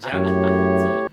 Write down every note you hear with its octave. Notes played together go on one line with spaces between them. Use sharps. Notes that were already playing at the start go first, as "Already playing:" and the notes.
F#2 A3 E4 G4 C#5